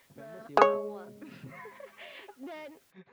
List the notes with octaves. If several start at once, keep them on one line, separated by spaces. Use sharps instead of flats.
G#3 C#5